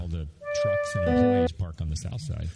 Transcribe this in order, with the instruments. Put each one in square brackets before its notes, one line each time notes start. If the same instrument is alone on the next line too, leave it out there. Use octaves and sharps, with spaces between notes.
[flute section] D5
[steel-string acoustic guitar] B3